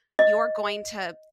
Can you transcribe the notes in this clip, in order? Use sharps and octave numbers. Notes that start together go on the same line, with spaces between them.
D#5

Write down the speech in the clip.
You're going to